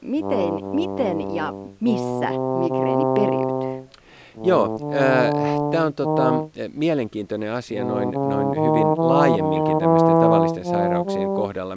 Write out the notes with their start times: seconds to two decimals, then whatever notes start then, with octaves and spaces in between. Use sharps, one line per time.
0.19 G2
0.61 G2
1.86 B2
2.27 C3
2.69 C3
4.37 A2
4.79 D3
6.04 D#3
7.71 B2
8.13 C#3
8.55 D#3
8.96 E3
9.39 D#3
9.80 E3
10.64 F3
11.06 G3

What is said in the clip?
miten, miten ja missä migreeni periytyy? Joo, äh, tämä on tota, mielenkiintoinen asia noin, noin hyvin laajemminkin tämmöisten tavallisten sairauksien kohdalla.